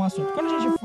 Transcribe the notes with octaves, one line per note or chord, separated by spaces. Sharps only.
G4
E4